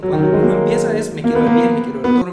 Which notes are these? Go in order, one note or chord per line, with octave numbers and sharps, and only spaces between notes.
F#3
D#3
F#3
G#3
A#3
A#3
B3
A#3
B3